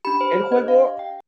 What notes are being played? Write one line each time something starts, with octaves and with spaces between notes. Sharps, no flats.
D4 G4 B5
C5
C5
D#5
F5
G5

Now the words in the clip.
el juego,